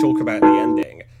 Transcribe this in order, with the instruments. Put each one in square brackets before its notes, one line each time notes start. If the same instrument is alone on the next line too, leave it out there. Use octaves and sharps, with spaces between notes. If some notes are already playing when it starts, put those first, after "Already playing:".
Already playing: [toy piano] D#4
D#4 F#4 B4